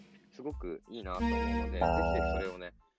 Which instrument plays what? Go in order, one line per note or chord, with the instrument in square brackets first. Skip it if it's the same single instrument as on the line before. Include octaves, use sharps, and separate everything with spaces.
[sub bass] C2 [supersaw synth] A#3 A#5 D#7
[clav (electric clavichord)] E2 G5 A#5 [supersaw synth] F6 E7